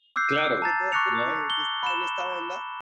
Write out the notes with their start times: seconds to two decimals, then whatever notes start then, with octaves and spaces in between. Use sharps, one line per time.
0.16 D6 E6 F#6 G6 C7
0.62 A5 A#5 A6
0.92 C#6 D6 F#6 A#6 C#7 F7
1.50 G7
1.83 B5 E7